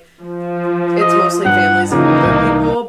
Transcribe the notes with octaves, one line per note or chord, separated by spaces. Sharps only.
F3
D#5
G2 F#5
C#3 E3 F3 A#3 D#4
C2